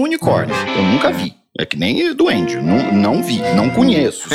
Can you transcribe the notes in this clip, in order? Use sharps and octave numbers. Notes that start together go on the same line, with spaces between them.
G#2 B2 E3
D2 G2 G4 G#4 C5
C4 D4 E4
F2
A#3 F4
G3 D4 E4 E5 F5
F3 A3 F4
F2 B2 B4 F5
E2 F#3 E4